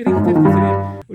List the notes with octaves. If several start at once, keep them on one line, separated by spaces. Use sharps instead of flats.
F#2
G#2
F3
D#3
G2